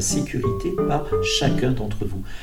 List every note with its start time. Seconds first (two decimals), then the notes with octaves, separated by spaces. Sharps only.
0.10 E3 G3 D4
0.44 F#2 G4
0.78 E3 G3 D4 A4
1.11 F#2 A4
1.45 E3 G3 D4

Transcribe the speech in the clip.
sécurité par chacun d'entre vous.